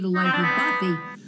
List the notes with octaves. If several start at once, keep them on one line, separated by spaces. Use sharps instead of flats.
D#4
C4
D4
B3